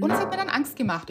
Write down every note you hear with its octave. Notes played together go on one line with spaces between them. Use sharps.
G#2 C#3 F#3 G3 A3